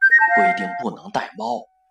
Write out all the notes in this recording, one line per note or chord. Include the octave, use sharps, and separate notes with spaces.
G6
A#6
A5
F5